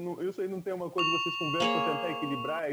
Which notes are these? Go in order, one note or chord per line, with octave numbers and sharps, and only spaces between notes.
C#6 F7
A#3 G#4 C#5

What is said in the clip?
não, isso aí não tem uma coisa que vocês conversam para tentar equilibrar